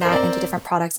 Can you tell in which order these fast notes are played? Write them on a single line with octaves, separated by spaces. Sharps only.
C5 A#4 C4 D5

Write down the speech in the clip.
that into different products